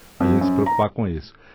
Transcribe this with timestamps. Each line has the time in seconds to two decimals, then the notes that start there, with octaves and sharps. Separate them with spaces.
0.20 F2
0.41 F#2
0.66 A#5